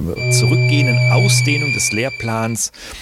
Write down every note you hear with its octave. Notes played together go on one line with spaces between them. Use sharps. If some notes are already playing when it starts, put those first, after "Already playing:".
B2 D7